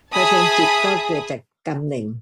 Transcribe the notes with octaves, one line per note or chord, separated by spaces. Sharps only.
G#4 E5 G#5 A5 B5 D#6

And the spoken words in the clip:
ราะฉะนั้นจิตก็เกิดจากกรรมหนึ่ง